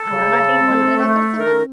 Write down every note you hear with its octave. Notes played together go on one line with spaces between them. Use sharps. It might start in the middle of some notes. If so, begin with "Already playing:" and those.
Already playing: A4
C#3
C4
A3
D#3 A#4